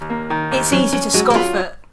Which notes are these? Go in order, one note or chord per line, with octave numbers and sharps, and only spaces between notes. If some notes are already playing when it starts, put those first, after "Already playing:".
Already playing: D#2
A#3
D#3
D#2
F#3 C#4
F#3 C#4
F#3 G#3
A#3
B3 F4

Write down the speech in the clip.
It's easy to scoff at